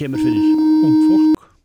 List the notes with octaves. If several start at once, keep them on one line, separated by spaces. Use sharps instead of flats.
D#4
D#4
D#4